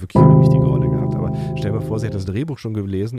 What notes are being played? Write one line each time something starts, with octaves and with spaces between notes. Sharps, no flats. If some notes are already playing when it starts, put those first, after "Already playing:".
D#1 G#1 C3 B5